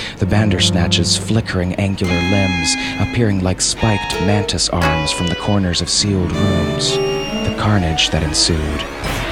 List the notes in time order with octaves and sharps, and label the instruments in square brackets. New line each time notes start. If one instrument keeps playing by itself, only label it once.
[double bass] G2 F3
[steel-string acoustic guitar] C4 [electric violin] G#5 C7
[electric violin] G#5 A#5
[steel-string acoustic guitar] A4 A#4 E5
[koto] C#4 F#4 G#4 [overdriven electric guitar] B4
[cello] D2 E3
[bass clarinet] C3 [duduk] A3 [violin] D5
[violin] C#4 F7 [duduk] G4
[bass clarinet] G#3 [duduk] A3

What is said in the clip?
the Bandersnatch's flickering angular limbs appearing like spiked mantis arms from the corners of sealed rooms, the carnage that ensued.